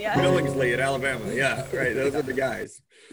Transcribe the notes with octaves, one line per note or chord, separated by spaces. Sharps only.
F2 C#3 F#4 C5 C#5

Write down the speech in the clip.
yeah. Billingsley at Alabama. Yeah, right. Those are the guys.